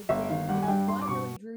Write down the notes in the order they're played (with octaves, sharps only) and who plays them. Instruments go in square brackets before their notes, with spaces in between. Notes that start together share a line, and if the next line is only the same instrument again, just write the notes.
[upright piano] G1 E5
D#3 F5
G3 F#5
G#5
G2 G5
G2 C6
D6
B2 C#6